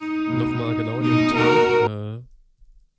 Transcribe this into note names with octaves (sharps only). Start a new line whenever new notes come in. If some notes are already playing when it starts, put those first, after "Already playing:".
Already playing: D#4
B2
B2 D#4
F#4 A#4